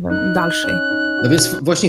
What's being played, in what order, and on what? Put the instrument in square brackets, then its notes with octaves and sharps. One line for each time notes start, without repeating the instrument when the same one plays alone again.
[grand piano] D#4 [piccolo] F#6
[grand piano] D#4
C#4
D#4
F#4